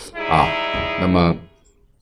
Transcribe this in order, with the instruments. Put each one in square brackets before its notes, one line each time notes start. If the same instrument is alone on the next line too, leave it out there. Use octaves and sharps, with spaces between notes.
[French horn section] G#2 G3 D#4 E4 G#4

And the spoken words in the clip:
啊，那么，